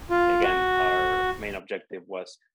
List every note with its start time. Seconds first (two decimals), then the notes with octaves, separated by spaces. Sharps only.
0.10 F4
0.43 F#4